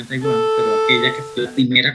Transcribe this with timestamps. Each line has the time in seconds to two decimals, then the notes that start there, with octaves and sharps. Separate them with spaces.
0.22 A4